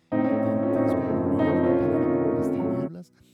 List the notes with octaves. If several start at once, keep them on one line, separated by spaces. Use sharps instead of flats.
A2 C4 D#4
C#4
A3
C#4
A2
C#4 F4
A3
C4 D#4
F#2
C#3 F3 A3
F#2 C#4
C4 D#4
C#3 F3 A3
C4 D#4
C3 C#4 F4
D#3 A3
D#4
C3 C#4 F4
D#3 A3
C3
F#3 A3